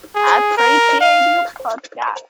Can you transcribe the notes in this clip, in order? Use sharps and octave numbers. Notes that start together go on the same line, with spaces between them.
G#4
A#4
F5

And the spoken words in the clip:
I appreciate your podcast.